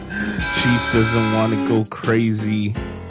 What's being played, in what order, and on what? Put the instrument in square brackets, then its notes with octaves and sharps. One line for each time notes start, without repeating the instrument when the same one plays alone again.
[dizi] G6
[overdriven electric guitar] C#4 E4
[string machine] G#5 D#6
C#4 F#4 G#4